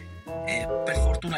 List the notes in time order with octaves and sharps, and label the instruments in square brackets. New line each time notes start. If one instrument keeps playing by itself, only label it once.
[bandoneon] E3 [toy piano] A#5
[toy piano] G#4 C5
[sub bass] B1 [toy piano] F#4 A4 B4